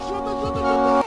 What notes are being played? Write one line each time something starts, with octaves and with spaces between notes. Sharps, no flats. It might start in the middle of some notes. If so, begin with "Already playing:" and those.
Already playing: A#3 C#4 F#4
C#6 F6